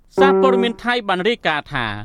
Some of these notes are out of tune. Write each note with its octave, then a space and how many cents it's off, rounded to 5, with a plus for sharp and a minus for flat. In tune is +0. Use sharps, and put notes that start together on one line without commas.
G3 -40